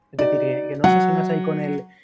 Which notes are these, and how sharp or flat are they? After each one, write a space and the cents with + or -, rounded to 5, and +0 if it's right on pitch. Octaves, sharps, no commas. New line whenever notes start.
D#4 +0 F#4 +45 D5 +0
F#3 +0 F#5 +0